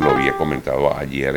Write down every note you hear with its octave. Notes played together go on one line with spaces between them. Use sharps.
G4
G#4
G4